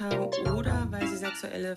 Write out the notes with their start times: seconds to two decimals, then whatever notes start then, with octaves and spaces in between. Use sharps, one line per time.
0.11 C3 G3 D4 F4 A#4
0.32 C#5 C6 A6
0.45 C#2 A2 C#3 F6
0.65 A#1 F2 A2
1.00 C#4 E4 F5 E7
1.24 A5 A#5 D6 F6 F#6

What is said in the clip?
haben oder weil sie sexuelle